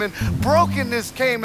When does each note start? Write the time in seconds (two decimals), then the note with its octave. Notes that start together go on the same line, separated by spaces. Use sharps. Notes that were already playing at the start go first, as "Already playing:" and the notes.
0.21 A2
0.27 F2
0.34 C3
0.40 G#2
0.47 G2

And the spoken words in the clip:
and brokenness came,